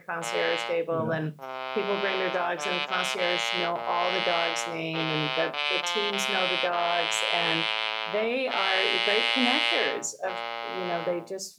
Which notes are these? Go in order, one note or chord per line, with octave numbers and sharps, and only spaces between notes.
A#2
C3
D3
C3
A#2
A#2
C3
D3
F3
C3
A2
A#2
A#2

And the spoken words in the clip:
concierge table, yeah. and people bring their dogs, and concierge know all the dogs' name, and the the teams know the dogs, and they are great connectors of you know they just